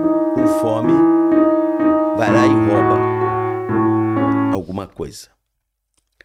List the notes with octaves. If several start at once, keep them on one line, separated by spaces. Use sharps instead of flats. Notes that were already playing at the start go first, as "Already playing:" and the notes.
Already playing: E3 D#4
D#4
E3
D#4
D#4
A2
F#4
F#4
A2
C#4